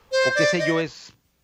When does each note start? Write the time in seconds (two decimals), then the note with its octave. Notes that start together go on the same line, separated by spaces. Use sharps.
0.12 C5
0.35 D5
0.59 D#5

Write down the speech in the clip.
o qué sé yo, es,